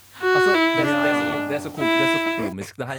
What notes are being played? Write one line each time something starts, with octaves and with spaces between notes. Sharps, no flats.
F#4
E4
D4
E4